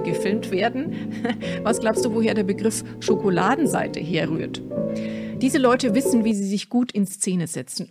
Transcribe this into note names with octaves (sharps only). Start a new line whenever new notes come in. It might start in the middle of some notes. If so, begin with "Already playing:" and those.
Already playing: C3 E3 A3 C#4 A4 B4
A#4 C5
B2 F#3 A#3 C#4
A2 E3 G3 B3 D4
F2 C3 F3 B4 C#5
A#4 C5
A#2 F3 A#3 D4 A4 B4
A#2 G3 B3 D#4
C3 D#3 G#3 C#4 A4
A#4
D3 F#3 B3 D#4 A#4 C5
B2 G3 C4 D#4
D5
A2 E3 A3 B4 C#5
G#2 D#3 G#3
A2 F3 A3 C4 D#4 B4 C#5
A4 B4